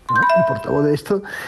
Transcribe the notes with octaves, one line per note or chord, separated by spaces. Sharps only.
C6
G6
B5
E5